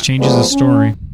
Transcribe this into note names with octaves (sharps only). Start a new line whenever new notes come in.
F3 G#3 A3 B3 G4 D5
C#4